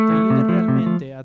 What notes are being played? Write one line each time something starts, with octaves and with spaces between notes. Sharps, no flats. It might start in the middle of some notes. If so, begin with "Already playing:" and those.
Already playing: A3
E3
C3
F3
C3
F3